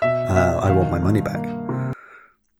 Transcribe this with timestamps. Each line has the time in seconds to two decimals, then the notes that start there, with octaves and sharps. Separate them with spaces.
0.02 B2 E5
0.36 B2 E5
0.69 D#3 F5
1.03 G2
1.35 A#3
1.69 C3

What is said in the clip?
uh, I want my money back.